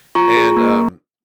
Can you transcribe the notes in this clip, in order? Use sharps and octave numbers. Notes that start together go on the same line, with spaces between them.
F4 A#5 C#6
G#4
A#3